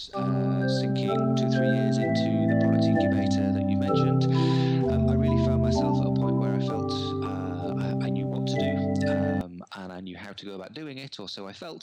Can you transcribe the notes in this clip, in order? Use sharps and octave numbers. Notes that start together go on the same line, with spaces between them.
C3 G3 C4 G4
C5
C3 A3 C4 A4
C5
A2 E3 A3 C4 E5
D5
G2 G3 C4 D5
C3 E3 C4 A4
E4
E2 C3 A3
E4
C3 G3 C4 D4
E4
G2 D3 C4 G4
C3 G3 C4
G2 D3 G3 C4 E5
D5